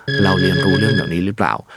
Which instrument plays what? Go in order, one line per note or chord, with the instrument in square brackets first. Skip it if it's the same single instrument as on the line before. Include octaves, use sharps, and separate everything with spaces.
[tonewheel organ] C#3 G#6